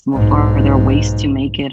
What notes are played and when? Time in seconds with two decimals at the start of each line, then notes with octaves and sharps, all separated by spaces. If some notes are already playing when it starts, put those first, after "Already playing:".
0.13 B1 G#2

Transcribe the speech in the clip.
to move forward. There are ways to make it